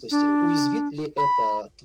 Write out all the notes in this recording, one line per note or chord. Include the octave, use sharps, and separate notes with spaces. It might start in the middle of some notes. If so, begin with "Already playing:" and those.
D4
B5